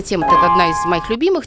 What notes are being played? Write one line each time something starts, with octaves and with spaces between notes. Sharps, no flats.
G#5
C6
D6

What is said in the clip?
тема это одна из моих любимых